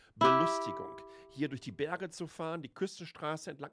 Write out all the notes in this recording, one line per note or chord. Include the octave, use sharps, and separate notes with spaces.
E4 G4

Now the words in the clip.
Belustigung. Hier durch die Berge zu fahren, die Küstenstraße entlang.